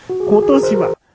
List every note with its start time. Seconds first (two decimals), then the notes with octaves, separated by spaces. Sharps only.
0.10 F#4
0.20 G#4
0.32 G#4
0.42 G#4
0.52 A#4
0.63 C5
0.74 A#4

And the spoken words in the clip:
今年は